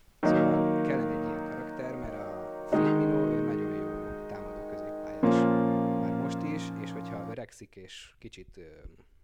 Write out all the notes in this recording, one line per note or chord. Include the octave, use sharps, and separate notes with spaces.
D#3 F#3 A#3 D#4
D#3 G#3 D#4 F#4
A#2 F3 A#3 C#4 F4